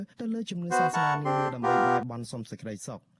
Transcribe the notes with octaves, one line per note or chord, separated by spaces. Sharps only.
B3 F#4 C5
E4 A#4 F#5 A5 C#6
C4 D4 G4 C6
B3 F4 G4 A#4